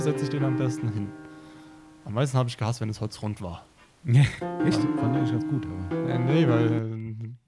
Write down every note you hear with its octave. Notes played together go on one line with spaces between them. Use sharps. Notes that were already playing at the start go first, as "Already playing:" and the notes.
Already playing: C3
D3
D#3
F3
D#3
D3
C#3
D#3
E3
F3
E3
D#3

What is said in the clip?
setze ich den am besten hin? Am meisten habe ich gehasst, wenn das Holz rund war. Ja, echt? Weil- Fand ich eigentlich ganz gut, aber. Nee, nee weil